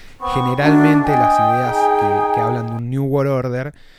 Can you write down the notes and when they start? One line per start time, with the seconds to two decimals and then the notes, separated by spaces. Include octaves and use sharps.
0.21 B3 C4 C#6
0.61 A3 D4 D#4 F#4
1.05 D#5 G5 G#5
1.67 D#4 G#4